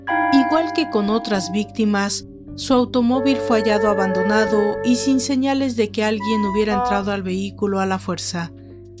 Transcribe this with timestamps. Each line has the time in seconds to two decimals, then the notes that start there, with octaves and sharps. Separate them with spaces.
0.07 D#4 E4 F5 G5 B5 G#6
3.12 A4 C#5
6.20 B5
6.70 B3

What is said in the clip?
Igual que con otras víctimas, su automóvil fue hallado abandonado y sin señales de que alguien hubiera entrado al vehículo a la fuerza.